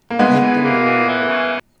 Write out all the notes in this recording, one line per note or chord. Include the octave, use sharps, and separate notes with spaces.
A#3
E3 G#3 B3
E3
A#3
E3
E3
C#3